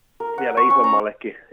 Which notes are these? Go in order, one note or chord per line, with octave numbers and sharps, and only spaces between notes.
A#4
F#5
C#6
C#4
A#5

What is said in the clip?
vielä isommallekin,